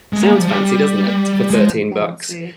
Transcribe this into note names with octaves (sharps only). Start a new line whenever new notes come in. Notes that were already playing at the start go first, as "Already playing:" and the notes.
G#3
A#3
G3
F3
G3
G#3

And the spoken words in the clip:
Sounds fancy, doesn't it? It for 13 sound bucks.